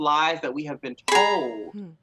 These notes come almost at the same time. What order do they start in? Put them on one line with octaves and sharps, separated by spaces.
B5 G#4 A#5